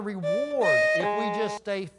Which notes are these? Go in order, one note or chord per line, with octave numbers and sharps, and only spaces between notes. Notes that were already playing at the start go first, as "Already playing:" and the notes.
D5
D#5
G#3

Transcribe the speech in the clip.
reward if we just stay